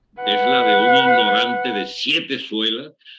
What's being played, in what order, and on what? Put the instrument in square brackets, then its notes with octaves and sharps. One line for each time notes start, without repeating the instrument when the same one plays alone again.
[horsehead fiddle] B4 F#5